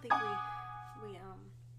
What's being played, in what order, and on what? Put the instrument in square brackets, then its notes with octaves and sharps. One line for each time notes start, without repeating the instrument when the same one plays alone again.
[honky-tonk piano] F#5 G#5 D6 D#6 G#6